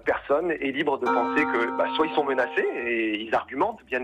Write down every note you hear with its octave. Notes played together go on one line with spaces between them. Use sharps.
C4 A#4 G5 D6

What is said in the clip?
personne est libre de penser que bah, soit ils sont menacés et ils argumentent bien